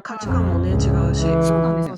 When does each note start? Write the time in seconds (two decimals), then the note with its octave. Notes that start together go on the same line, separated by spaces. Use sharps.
0.23 A#1 F2
0.67 C#2 A2
1.20 E3